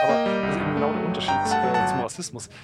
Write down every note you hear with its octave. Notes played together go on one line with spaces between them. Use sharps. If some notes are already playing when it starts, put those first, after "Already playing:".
Already playing: D#5 G5
A#3
G3
C2
G2
A3
F#3
G1
G2 G5 A#5
A3
F#5 A5
F#3
F#5 A5
G1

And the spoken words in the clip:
Aber das ist eben genau der Unterschied äh, zum Rassismus.